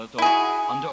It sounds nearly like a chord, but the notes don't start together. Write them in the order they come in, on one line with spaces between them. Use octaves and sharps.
E4 G#4 F#4